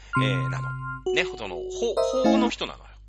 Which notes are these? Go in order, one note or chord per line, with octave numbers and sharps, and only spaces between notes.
C3 C6 F6
F#4
A#4 C5 D#5 E5 D#6
A3 C#4 E4 D#5 F5 G#5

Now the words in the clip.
えー、なの。ね、その、法、法の人なのよ。